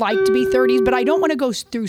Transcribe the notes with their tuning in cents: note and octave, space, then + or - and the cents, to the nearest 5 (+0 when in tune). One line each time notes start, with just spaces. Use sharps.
G4 -35